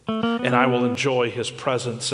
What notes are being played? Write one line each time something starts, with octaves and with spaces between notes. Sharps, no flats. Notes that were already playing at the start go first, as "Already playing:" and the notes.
A3
A#3
B3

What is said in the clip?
and I will enjoy his presence.